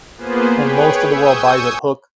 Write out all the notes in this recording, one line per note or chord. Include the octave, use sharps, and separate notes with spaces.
A#3 B3 F4 G#4 B4 C5
G#4 B4 C#5 G5
G#5 C#6 D#6 E6 G6